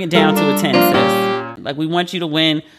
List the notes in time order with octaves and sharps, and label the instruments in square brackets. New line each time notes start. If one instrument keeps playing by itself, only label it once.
[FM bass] G3 [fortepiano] F4 A4 A#4
[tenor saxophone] D4
[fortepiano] F3 A#3 D4 [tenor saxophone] F4
[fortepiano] A#2 C#4 [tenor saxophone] G4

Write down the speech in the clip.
it down to a 10, sis. Like, we want you to win,